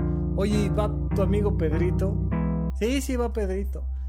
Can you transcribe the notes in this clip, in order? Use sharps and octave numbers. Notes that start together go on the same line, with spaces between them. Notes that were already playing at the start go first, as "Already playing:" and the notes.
Already playing: F2 D3 F3
F2 D3 F3
G2 D#3 F#3
G2 D#3 F#3
E3 G#3 B3 E4